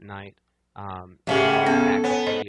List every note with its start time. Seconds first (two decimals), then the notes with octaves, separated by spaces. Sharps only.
1.27 F#2 C#3 A3 C#4 G4
1.52 G5
1.66 B3 C#4 A4
2.04 B3 C#5 G#5
2.27 C5 D#5